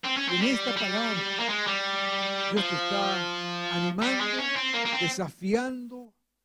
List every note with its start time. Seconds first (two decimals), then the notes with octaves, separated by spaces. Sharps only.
0.04 C4
0.17 C#4
0.28 C4
0.40 G3
0.77 G3
1.39 A#3
1.48 G#3
1.67 G3
2.57 F3
4.02 G3
4.20 G#3
4.39 C#4
4.56 C4
4.74 A#3
4.85 A#3
4.92 C4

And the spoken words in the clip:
y en esta palabra Dios te está animando, desafiando